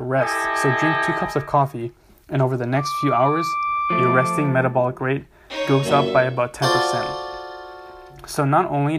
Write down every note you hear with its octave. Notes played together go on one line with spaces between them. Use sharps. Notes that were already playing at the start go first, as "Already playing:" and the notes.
E4 G4 A4 D#5 G#5
D6
F3 A3
D#4 C#5
F#2 A#2 A4 E5
F4 F#4 A4 C5 D5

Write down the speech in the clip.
rest. So drink two cups of coffee, and over the next few hours, your resting metabolic rate goes up by about 10%. So not only